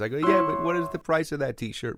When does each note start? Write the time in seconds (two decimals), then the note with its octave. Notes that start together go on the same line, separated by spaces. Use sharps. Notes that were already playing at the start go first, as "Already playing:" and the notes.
0.23 E4 F#4 C#5 C6 E6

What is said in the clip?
I go, "Yeah, but what is the price of that T-shirt?